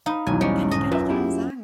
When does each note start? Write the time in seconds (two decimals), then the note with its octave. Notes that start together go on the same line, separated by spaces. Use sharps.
0.06 D#4 F5 B5
0.27 B1 E2 G#5
0.41 G3 C#4 D#4 D5
0.71 G#2 D3 D#5
0.92 F#2 F4 B4 E5
1.10 E4 G4 G#4